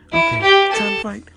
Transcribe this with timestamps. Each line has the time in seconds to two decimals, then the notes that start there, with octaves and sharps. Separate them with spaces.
0.12 E4
0.42 G4
0.72 A4